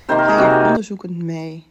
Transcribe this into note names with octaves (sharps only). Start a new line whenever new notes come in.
C3 D#3 A#3 C5
A#4
G#4
C3 D#3 A#3 F#4